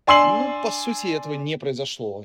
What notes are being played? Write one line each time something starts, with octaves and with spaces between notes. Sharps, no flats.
D4 G#5 C6 E6 C7 F#7